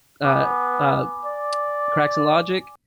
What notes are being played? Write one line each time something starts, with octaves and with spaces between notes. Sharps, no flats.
B3 G#5 D6
D5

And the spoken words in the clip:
uh, uh, cracks in logic.